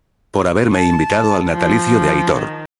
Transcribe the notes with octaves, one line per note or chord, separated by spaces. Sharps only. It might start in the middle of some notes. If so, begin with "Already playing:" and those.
A5
F3
D#3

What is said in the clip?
Por haberme invitado al natalicio de Aitor.